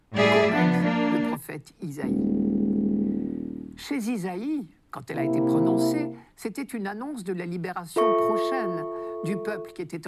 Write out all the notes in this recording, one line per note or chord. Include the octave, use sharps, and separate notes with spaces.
A2 G3 G#4 D5 E5
F3 B3 D4
A#3 D4
D#1 G#3
C3 A#3 E4
F4 A4 E5 C#6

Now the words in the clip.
comme a dit le prophète Isaïe. Chez Isaïe, quand elle a été prononcée, c'était une annonce de la libération prochaine du peuple qui était